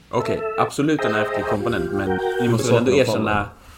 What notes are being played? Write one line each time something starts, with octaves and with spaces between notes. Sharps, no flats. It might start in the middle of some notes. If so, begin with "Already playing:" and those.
A4 E5
G#4 C5 D#5 E5 G5 A#5
F4 G4
F#4 A#4 G5
G#4 C#5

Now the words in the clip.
Okej, absolut en ärftlig komponent, men ni måste väl ändå erkänna